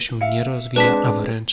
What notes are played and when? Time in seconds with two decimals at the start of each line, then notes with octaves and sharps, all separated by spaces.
0.21 E5 F5 C#7
0.76 G#3 C4 D4 B4 A5 B6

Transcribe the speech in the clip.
się nie rozwija, a wręcz